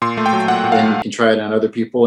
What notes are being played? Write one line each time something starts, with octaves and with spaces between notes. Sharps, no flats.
A#2 C6
A3
G5
F#3
A#2 F#5
A#2
F5
A3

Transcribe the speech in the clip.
then we can try it on other people.